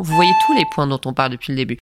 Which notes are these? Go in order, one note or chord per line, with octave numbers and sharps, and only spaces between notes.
A5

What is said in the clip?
Vous voyez tous les points dont on parle depuis le début.